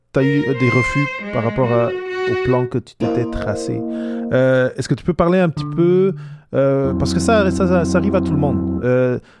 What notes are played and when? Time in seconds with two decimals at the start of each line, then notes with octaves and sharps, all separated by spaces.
0.19 A#4
0.58 C5
1.22 G#3
1.64 F#4
2.08 F#4
3.01 A#3 E4 A#4 C5 D#5 F5
5.57 D3
6.84 F2 F#3 C4 E4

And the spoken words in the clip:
as, eu des refus par rapport à au plan que tu t'étais tracé. Euh, est-ce que tu peux parler un petit peu, euh, parce que ça, ça, arrive à tout le monde. Euh,